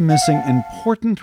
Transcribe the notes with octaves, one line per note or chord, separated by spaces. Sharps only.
F#5
F5
A5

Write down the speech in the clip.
missing important